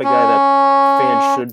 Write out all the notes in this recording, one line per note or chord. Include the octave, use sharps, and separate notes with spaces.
C#4